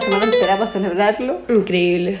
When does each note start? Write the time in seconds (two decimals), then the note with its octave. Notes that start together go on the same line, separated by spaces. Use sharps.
0.01 C5
0.12 G#4
0.22 A4
0.32 B4
0.43 D5